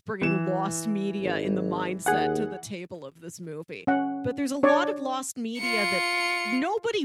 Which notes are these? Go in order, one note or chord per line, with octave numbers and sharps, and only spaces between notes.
E3 E7
G#1
D#2 G#4 F#5
C#4 F#5
D4 C#5 D5
F4 C#7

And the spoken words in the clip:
bringing lost media in the mindset to the table of this movie, but there's a lot of lost media that nobody